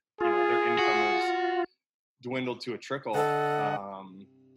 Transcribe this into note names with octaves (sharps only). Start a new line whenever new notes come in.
F4 G#4
F#4
D3 A4 D#5 F#5